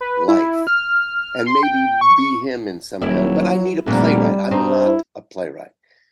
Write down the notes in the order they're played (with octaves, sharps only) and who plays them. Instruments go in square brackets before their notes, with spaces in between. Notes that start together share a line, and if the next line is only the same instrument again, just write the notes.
[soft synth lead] B4
E4
F6
C6
G5
C#6
[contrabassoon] D#1 [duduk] F#3 [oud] E4 D5
[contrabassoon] F1 [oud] D2 A#2 D3 [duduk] G3
[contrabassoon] G2 [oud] C4 D#4
[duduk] E4